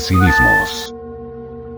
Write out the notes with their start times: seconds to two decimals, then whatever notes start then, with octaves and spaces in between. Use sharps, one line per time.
0.15 D#6
0.21 F#5
0.26 A5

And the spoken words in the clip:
sí mismos.